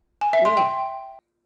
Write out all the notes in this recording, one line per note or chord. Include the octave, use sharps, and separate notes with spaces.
G#5
E5
C6
G5